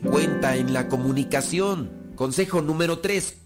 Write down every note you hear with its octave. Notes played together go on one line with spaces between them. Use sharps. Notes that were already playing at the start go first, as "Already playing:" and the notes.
F3 G3 B3 C#4 C5 D5